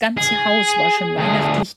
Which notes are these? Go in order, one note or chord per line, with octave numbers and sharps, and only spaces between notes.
G#4
D2 G#4